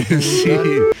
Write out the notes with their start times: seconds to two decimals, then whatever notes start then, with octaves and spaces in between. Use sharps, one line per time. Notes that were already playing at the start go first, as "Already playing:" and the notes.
0.24 E4
0.32 F#4
0.44 A4
0.55 G4
0.77 A4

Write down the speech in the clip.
Sí.